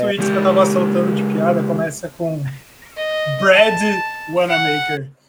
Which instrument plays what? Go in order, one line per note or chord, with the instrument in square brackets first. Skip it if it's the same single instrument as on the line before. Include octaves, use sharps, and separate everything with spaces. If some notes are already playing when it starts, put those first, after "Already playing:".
[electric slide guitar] C#3 G#3 G4
[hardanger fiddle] D#5
A5
F#5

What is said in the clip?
tweets que eu tava soltando de piada. Começa com Brad Wanamaker.